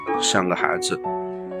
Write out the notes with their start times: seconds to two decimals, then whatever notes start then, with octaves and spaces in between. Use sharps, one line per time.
0.06 D4 F4 A4 A#4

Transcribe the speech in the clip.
像个孩子。